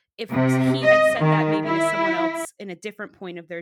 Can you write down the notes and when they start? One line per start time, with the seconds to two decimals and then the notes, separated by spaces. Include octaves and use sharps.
0.31 C3
0.84 D#5
1.20 D#3
1.65 E4